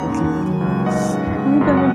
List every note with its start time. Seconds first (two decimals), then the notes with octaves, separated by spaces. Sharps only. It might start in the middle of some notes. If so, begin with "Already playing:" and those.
Already playing: D#2 G#3 C#4 F#5 A#5
0.12 D#3
0.37 F#3
0.61 C#2
0.86 C#2 D#5 F#5
1.11 C#3
1.36 G#3
1.61 F#2
1.77 F#5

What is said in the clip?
de escribir, pero bueno. A mí también